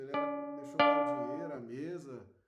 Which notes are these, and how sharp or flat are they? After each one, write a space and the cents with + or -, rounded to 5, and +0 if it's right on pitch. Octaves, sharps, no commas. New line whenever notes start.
C#4 +45 D5 +5
D4 -30 D5 +0 F5 +0